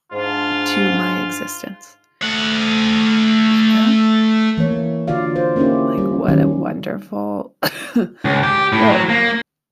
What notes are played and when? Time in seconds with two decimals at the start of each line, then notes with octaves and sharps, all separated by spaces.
0.12 G#2 D4 F4
2.23 A3 F#5
4.58 E3 A#3 C#5
5.08 D3 F4 F#4 D5 F5
5.36 C5
5.56 A#3 C#4 D#4 E4 G4
5.98 G3
6.28 D#3 F#3 G3 C#4
8.25 C#2
8.44 G4
8.73 A2
8.90 F#3
9.09 A#3